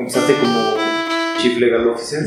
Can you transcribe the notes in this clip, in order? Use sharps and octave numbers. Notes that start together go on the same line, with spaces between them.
D4
G4
E4
E4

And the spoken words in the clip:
Empezaste como Chief Legal Officer.